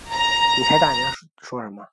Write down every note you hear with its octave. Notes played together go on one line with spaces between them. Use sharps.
A#5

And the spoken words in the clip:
你猜大娘说说什么？